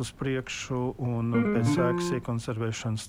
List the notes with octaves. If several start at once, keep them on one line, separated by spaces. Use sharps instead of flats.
A#3
G#3
A#2
D3
F3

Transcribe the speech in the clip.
uz priekšu, un pēc sēkas iekonservēšanas